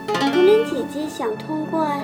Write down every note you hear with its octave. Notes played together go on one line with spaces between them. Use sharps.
G#4
F3
C#4
A#3
D4